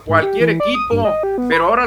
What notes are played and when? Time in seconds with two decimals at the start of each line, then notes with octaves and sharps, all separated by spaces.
0.09 G#2
0.22 G4
0.40 E3
0.60 D5
0.74 D#6
0.92 G2
1.05 D#5
1.23 G4
1.38 B3
1.52 B5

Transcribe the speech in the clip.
cualquier equipo pero ahora